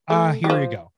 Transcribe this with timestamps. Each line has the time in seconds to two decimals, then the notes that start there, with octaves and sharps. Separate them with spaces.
0.10 A3
0.44 G3
0.50 F3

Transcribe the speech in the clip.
Ah, here you go.